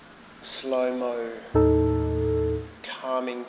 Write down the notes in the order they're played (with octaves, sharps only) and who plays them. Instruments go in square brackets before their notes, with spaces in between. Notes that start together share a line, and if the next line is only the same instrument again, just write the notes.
[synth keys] D#2 A2 D#4 A4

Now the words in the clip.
slow mo calming